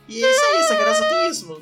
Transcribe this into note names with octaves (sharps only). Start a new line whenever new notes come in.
C5
D5
E5
D#5
D5
D#5
D#5
E5